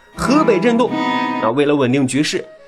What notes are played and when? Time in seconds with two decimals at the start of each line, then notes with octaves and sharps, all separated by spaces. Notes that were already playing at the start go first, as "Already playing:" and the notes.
0.16 E3 G3
0.87 C3 B3 D#4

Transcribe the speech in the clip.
河北震动。啊，为了稳定局势，